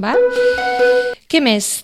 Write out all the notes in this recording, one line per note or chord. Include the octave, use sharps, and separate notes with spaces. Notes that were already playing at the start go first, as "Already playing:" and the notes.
B4
B4
F#5
B4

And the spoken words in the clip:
val? Què més?